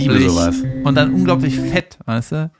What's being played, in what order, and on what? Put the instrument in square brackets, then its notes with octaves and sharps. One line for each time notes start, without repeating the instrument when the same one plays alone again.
[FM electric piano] C4
C4
C3
C3
C4
E4